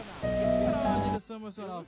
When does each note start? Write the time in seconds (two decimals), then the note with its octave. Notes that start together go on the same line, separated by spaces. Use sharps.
0.22 B1 D#5
0.43 B2 E5
0.65 G#1 E5
0.85 G2 G#5